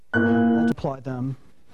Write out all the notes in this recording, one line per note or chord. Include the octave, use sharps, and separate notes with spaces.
A#2 A#3 E4 F#6